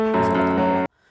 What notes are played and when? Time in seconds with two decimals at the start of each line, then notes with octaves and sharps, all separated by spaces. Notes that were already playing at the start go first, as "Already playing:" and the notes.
Already playing: A3
0.14 F#2
0.35 F#2
0.58 F#3